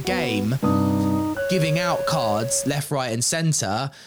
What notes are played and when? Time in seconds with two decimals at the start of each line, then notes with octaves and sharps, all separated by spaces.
0.05 B3 F#4
0.63 G2 C3 D#4 D#6
1.37 C#5 F#6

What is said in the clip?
game, giving out cards left, right, and centre